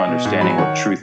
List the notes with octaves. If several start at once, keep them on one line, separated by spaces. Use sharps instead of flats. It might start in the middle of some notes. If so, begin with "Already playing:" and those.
Already playing: D#5 G#5
B2
G#2
F#3 B5
G#5
D#3 C#5 F#5